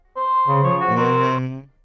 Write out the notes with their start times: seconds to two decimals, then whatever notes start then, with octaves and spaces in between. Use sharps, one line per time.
0.16 C5
0.48 C#3
0.64 F3 C#5
0.80 F#4
0.97 C4 A#4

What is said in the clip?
Mm,